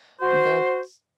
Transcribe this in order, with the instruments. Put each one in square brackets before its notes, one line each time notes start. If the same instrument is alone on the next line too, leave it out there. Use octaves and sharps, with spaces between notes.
[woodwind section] F#4 C5